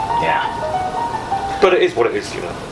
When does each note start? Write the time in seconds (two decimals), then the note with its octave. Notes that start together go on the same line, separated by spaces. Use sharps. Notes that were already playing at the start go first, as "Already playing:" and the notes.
Already playing: G5 A5
0.10 A#5
0.28 A#5
0.44 A5
0.62 D#5
0.73 F#5
0.97 A#5
1.14 A5
1.31 G5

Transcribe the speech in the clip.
Yeah. But it is what it is, you know.